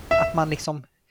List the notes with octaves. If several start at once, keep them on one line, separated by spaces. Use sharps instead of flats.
E5